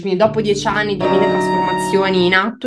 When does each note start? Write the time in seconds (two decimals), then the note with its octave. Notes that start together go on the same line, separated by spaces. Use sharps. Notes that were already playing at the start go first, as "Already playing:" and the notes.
0.24 A#1 A2 D3
1.01 F#3 C#4 D#4 D5 E5 A#5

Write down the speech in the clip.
quindi dopo dieci anni di mille trasformazioni in atto